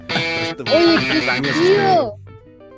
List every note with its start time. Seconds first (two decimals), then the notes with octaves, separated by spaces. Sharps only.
0.11 E3
0.67 G#3
0.99 C3
1.21 B2
1.44 D#2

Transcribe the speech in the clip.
Entonces, Oye, qué años chido.